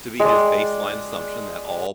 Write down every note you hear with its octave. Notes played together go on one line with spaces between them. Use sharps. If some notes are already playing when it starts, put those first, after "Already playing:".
G#3 D5